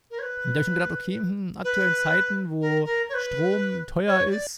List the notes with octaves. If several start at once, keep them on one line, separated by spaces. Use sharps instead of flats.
A#4
C#5
B4
B4
A#4
A#4
C#5
B4
C#5
D5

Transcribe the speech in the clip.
Und da habe ich schon gedacht, okay, in hm, aktuellen Zeiten, wo Strom teuer ist